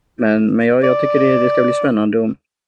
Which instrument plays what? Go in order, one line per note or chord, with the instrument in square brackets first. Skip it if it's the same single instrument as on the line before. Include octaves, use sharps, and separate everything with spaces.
[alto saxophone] D5